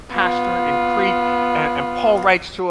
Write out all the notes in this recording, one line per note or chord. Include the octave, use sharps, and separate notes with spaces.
B3 F4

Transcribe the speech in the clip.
pastor in Crete, and, and, Paul writes to